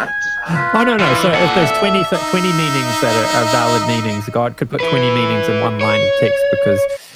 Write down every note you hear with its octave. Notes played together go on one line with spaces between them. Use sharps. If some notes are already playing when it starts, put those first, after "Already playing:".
G#5
F4 B4
E3 F4 D5 E6
A#2 A4 D5 F#5
E5
D#4 E5
E4 B4
C#5